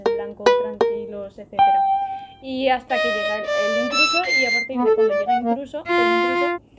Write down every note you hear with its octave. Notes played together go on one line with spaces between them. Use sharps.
A#4
B4
A#4
G5
D#5
D5
E6
C7
B3
A4
A4
D5
F#5
A#3
F4